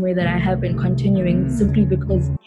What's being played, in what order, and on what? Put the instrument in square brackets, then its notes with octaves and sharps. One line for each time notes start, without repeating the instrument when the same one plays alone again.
[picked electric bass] C2 C3 D#3 A3
C2 C3 D#3 A3
C2 C3 D#3 A3
D#2 C#3 G#3
D#2 C#3 G#3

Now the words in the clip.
way that i have been continuing mm. simply because